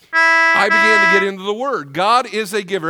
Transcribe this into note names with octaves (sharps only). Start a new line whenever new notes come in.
E4
E4